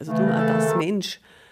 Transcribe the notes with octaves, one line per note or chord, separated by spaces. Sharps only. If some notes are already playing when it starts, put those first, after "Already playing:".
C#3 E3 A3
A#4
A4
C3 D#3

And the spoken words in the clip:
Also darum auch das Mensch.